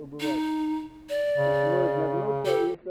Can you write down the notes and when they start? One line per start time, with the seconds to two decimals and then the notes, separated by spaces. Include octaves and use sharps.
0.20 D#4
1.09 D5
1.36 C#3
2.46 G4 A4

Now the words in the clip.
убывать. Значит, может нагнуться, и если